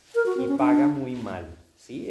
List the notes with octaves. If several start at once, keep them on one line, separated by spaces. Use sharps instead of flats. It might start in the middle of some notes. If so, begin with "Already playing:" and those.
A#4
F#4
C4
C#4
D4